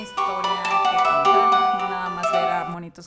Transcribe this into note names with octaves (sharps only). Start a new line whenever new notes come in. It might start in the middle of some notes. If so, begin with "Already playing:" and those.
Already playing: B4
G4 C#6
D5 B5
A5
G4
F#5
B4
E5
G4 F#5
B4 F#5
G4
D5
E5
G4 F#5